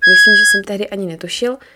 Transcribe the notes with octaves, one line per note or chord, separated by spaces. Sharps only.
G#6